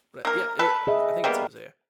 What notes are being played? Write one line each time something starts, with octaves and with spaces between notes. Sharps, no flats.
A#3 A#4
A4 B4
G#4 D#5 E5
G3 A#3 B3